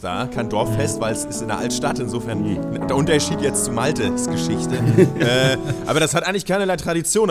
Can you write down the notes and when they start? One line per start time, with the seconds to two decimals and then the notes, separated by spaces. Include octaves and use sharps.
0.11 B3
0.35 G#3
0.61 E4
0.84 D3
1.09 D4
1.34 A3
1.59 B2
1.83 B2
2.08 A3
2.33 E3
2.56 C#4
2.81 F#2
3.06 D4
3.30 G#3
3.55 G#4
3.80 B2
4.04 B3
4.28 E3
4.52 F#4
4.77 A2
5.02 A3
5.26 F#3
5.51 E4